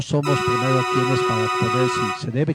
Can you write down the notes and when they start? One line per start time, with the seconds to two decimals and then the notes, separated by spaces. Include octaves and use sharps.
0.23 F#4 B5 D#6 E6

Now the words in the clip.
somos primero quienes para poner si se debe